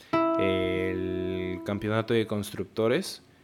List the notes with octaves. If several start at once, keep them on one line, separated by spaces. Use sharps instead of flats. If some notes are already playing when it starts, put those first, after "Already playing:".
E4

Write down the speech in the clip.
el campeonato de constructores,